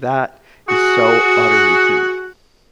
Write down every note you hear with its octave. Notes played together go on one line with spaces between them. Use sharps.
F#4 G#4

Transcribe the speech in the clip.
That is so utterly human